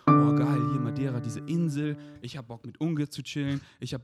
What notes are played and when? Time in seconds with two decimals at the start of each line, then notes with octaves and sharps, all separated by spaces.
0.07 D3 D6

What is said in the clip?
Oh geil, hier Madeira, diese Insel, ich hab Bock mit Unge zu chillen, ich hab